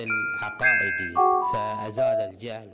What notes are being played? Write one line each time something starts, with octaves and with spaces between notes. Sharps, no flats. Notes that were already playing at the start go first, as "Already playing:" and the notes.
F6 D7 D#7
G6 G#6 C7 C#7 D#7 E7
F#4 G#4 F#5 G5 C#6 D6
B5
E5